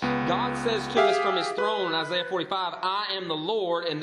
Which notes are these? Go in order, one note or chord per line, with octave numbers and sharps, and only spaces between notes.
C#2 B3
G4 G#4 E5 F5
B4